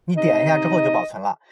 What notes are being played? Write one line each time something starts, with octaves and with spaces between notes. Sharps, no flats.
C3 D#4 D#5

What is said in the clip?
你点一下之后就保存了。